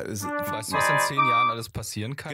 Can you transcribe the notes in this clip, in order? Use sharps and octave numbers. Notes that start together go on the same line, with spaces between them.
D4
G3 D#4 C5 D5 G#5 B5
D#4 D6